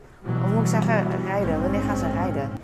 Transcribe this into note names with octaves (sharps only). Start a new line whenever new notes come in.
B2 E3 F#3 G3
A#1 G#2 C4 C#4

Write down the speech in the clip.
Of moet ik zeggen, rijden? Wanneer gaan ze rijden?